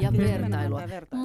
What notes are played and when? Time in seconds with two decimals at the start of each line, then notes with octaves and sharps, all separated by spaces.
0.02 C3
0.10 A#2
0.18 G3
0.26 G#2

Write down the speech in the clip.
Ja vertailua. vertailua.